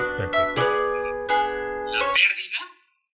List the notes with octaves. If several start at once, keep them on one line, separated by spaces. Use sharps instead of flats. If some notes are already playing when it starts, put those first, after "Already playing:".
Already playing: B3 D4 F#4
E5
B3 E4 G#4 D5
B3 D4 G#4
C#4 C#5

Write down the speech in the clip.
perfecto. Entonces, la pérdida